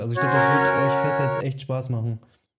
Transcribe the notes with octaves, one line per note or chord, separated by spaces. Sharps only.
C#4 F#4 C#5
C5
A#4 C#5
C#4 F#4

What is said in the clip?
Also ich glaube, das wird euch Fett jetzt echt Spaß machen.